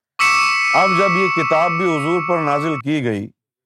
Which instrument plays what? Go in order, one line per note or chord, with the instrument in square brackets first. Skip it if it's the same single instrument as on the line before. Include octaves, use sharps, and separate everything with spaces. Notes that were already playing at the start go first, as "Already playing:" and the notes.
[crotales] C#6 D6 E6 B6 C#7 E7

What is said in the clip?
اب جب یہ کتاب بھی حضور پر نازل کی گئی